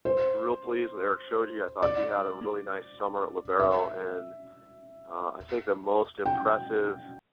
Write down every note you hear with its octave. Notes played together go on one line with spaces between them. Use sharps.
C5
D5
E5
G5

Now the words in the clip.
real pleased with Eric Shoji. I thought he had a really nice summer at libero, and uh, I think the most impressive